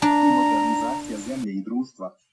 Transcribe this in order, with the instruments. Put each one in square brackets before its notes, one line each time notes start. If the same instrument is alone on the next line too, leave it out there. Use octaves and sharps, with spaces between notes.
[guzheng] D4 [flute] A#5